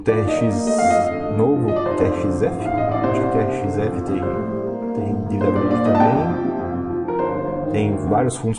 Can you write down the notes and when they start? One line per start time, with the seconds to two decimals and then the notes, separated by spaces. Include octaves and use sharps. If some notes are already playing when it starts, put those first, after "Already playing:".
0.08 F3 D5
0.22 D#2
0.28 D#5
0.37 A#3
0.52 A#3
0.66 A3 D#5
0.78 F2 F5
0.90 D#5
0.97 F2
1.11 D3
1.26 A3
1.41 G2
1.56 F3
1.68 F3 D#5
1.76 D5
1.86 F1 C5
2.00 F2
2.16 D3
2.30 F2
2.45 A1
2.59 A1
2.65 F5
2.74 A1 D#5
2.89 A1 D5
3.04 C3 C5
3.19 C2
3.34 C3
3.48 C2
3.63 D3
3.78 F2
3.92 F2
4.08 F2
4.22 G3 C5
4.37 A2
4.52 G3
4.67 A#3
4.82 A#3
4.96 A1
5.11 A2
5.26 A#3
5.41 A#1 C5
5.56 A#1 D5
5.71 A#2 D5
5.85 A#1 D#5
5.95 A5
6.00 C3 G5
6.15 F2
6.29 F3
6.44 C3
6.59 F2
6.74 F2
6.89 F3
7.04 F3 A#4
7.19 G1 C5
7.34 G1
7.48 G1
7.63 D#3
7.78 D2
7.92 D2
8.07 D2